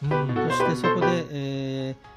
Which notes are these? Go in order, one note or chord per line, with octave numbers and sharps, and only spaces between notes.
B2 G4 B4
B2
F#4 A4
B2 C5
G4 B4
B2
B2 A4 C5
B2 G4 B4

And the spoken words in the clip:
うん。そしてそこで、えー